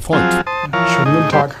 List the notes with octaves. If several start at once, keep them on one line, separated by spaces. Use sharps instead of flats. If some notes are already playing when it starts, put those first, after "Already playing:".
F3 F#3 C4 F4 G#4
C5 A5 D#6
E3 F3 A#4 C#5 F5
A2 D#4 G#4 D#5
G2 G3 B3 G4 C5 C6